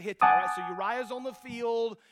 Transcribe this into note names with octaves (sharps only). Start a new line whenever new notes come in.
F#5 G#5 A5 D6 D#6